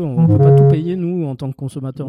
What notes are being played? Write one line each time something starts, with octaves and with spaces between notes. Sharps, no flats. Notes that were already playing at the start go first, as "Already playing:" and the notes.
E3
G#2
C#3